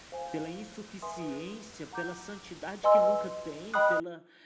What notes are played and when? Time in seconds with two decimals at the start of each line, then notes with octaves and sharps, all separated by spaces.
0.12 C5 F5 G#5
1.02 B4 E5 G#5 C6 D#6
1.92 F#5 A#5 D6 G6
2.83 B4 D#5 G#5 C6 E6
3.74 D#5 G5 B5 D#6 F#6